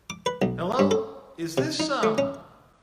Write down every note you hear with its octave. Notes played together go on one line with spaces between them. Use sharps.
D6
B4
B1
G2
A4
C3
D#4
A3
C#4